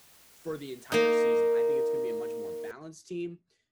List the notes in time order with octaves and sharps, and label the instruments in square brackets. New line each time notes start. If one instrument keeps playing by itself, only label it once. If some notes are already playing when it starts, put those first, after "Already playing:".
[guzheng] A#3 D#4